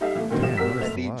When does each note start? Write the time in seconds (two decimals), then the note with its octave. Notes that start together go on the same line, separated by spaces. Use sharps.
0.01 G3 D#4 G4 A4 E5 F5
0.15 E3 A3
0.30 A#2 D3 D#3 F#3 C4
0.42 G1 D#3 F3 G4 E5 E7
0.57 B2 G4 A#4 F#5 E6 B6
0.80 F#1 A3 F7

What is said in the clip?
my Damn, I my missed man a D lot.